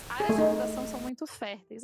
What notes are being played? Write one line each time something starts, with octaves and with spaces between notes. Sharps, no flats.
G#4
A3
D#4